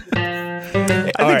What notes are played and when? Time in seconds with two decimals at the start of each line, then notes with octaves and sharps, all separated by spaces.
0.16 F3
0.74 G3
0.89 F#3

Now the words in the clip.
I think right.